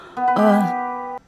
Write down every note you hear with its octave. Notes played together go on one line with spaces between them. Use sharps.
B3
B4
G4